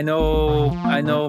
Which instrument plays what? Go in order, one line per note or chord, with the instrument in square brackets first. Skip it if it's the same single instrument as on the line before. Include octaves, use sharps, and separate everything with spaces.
[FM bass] G#1
A#1
[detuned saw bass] C3
F3
[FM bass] A#3
[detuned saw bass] B2